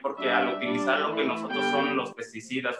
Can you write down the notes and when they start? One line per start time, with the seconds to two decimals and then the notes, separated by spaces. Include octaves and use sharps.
0.18 G3 D4 E5
0.62 G3 D4 D5
1.06 E3 A3 E4
1.51 D3 G3 B3 G5